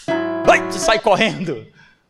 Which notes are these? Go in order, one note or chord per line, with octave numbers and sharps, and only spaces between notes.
G#2 F#3 E4
G#2 F#3
E4